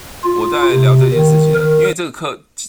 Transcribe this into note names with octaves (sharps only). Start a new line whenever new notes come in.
F4
C3
D#3
A#4